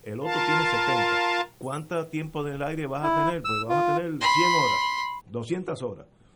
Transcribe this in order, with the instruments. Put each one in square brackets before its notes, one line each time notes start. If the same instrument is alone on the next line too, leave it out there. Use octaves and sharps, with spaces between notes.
[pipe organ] F4 A#4 F5 A5
[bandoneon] E4
E6
F4
[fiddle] B5 C6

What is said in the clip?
El otro tiene 70. ¿Cuánto tiempo del aire vas a tener? Pues vamos a tener 100 horas, 200 horas